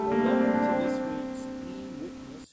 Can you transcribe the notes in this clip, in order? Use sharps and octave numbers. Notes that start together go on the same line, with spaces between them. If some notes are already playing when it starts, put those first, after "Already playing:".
Already playing: G3 A3
A#3
C4
D4
D4
C4